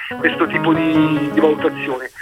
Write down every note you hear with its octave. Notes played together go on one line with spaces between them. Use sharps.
B3
C#3
B3
C#4
G#3
D#3 D#4
C#3 E3 E4
D#3 D#4
C#3
C#4
G#3
C#4
C#3 C#4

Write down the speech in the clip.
questo tipo di, di, valutazione.